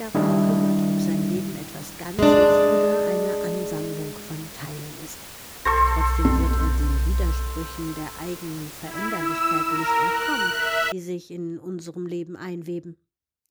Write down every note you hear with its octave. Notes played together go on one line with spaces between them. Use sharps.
D#3 G3 D4 E4 D#5
G#3 D4
B1 A4 C5 C#6 A#6
F2
E4
E6
A#4
F#6
E5